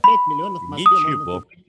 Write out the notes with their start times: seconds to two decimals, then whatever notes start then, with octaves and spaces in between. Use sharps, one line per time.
0.04 B5
0.86 D#6